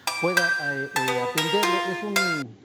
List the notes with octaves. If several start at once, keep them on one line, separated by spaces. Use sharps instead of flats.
D6
G6
A5
B3
A#4
F4
F5